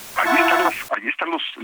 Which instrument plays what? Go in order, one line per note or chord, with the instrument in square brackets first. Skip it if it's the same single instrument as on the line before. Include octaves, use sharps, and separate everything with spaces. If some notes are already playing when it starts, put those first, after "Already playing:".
[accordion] E4 F4 F#5 A5 C#6